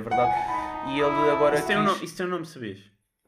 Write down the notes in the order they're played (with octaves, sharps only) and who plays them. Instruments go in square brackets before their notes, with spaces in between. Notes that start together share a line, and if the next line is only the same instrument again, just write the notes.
[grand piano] F#5
G#5
A5
[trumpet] D#4 [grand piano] B5
[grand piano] A5
[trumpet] E4 [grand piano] D#6
[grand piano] B5
A5
[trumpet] F#4 [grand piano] F#5
[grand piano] E5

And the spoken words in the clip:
verdade. E ele agora Isso tem, um quis- nome, isso tem um nome, sabias?